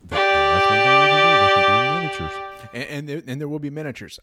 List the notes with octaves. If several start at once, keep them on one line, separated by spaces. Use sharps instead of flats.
G4 D5